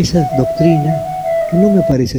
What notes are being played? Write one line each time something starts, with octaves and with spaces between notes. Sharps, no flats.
F#5
E5
E5
E5
F#5
E5
F#5
E5
D#5
E5
E5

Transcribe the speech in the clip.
esa doctrina que no me parece